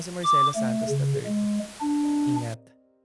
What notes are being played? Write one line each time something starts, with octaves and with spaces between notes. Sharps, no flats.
D6
A3
C#3
G#3
D4